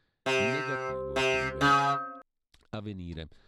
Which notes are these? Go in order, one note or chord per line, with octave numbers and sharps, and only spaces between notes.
C3
C3
C#3